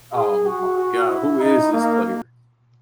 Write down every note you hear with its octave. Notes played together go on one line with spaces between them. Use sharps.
G#4
F#4
F#4
E4
D#4
A#3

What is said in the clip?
Oh my god, who is this player?